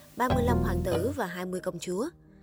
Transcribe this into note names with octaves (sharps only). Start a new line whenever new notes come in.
E1 D2 A2 C5 E5 G5
F1 B2 F#3 F4
F#2 A#4 D5 D#5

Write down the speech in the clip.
35 hoàng tử và 20 công chúa.